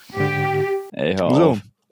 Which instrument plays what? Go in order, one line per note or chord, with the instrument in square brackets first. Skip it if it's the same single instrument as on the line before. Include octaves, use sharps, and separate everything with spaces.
[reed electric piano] G#2 D3 [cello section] G4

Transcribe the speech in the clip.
Ey, hör so, auf.